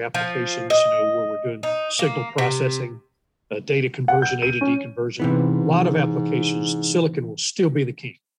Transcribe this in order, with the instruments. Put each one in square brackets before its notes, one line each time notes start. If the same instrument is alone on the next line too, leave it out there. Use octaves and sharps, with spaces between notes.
[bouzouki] F3
D#5
D#4
A#3
C3
[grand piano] F#5
G6
D#7
C#4
[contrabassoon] G#2 [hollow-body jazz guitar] C3 E3 B3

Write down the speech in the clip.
applications, you know, where we're doing signal processing, uh, data conversion, A to D conversion, a lot of applications, silicon will still be the king.